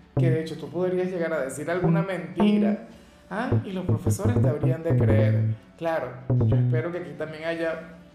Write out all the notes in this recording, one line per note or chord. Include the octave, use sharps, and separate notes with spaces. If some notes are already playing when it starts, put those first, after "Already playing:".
C3
E3
G#3
A2
A2
G#2
G#2
A2
B2
C3
B2
A2
G#2
A2
B2
A2
B2